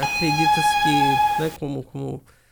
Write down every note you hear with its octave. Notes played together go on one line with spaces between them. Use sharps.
G#5